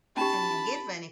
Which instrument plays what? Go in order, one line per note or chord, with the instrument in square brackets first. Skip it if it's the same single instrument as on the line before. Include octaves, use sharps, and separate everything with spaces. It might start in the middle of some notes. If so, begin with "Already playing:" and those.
[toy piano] C#4 D#4 G4 [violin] A5 [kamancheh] B5